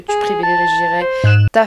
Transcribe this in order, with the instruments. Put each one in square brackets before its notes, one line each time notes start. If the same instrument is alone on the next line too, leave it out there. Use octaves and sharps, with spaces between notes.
[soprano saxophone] G#4
A5
C5
[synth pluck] G#2 F#6 E7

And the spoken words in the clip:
tu privilégierais ta